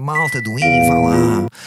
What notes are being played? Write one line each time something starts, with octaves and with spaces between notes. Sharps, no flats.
B6
E2 F5 D7
F4